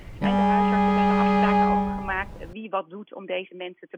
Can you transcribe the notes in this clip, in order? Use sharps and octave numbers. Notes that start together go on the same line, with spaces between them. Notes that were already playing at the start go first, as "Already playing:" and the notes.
G3 G#4